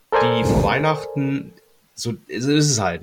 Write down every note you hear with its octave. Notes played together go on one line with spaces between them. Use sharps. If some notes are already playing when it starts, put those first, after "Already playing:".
A4 A#4 C5 D5 G#5